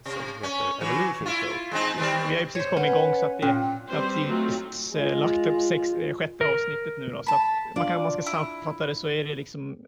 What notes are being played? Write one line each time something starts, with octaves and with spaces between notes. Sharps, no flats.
C3
C#4
E3 F#3
E4 F4
G#3 C4 D#4
D#3 G3 C4
C5 C#5
C#4 B4 C#5 F#5
A#2 C#4 G5
G3 C4 B4 C5
F#3 A3 C4 D#4 F4
G#3 F4
A#4
A5 B5
D4 F4 D5
E4